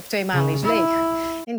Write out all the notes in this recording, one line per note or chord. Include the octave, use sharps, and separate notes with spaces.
C#3
E4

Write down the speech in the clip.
of twee maanden is leeg. En